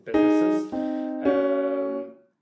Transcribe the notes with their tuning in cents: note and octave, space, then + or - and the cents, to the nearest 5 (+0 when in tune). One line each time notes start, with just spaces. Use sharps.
D#4 +0 G#4 +0
C4 +0 D#4 -10
C#4 +15 F#4 +30